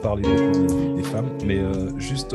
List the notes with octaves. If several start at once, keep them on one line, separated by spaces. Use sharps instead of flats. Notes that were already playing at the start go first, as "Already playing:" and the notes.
C#3 C#4 A#4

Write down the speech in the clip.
parler beaucoup des, des- des femmes, mais euh, juste